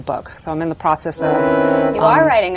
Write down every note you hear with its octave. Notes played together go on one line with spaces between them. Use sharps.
D#3 C4 C#4 E4 B4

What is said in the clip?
book. So I'm in the process of. You um, are writing